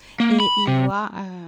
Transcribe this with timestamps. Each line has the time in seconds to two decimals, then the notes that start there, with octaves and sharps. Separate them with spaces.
0.20 A#3
0.40 B5
0.67 C3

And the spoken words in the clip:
Et il voit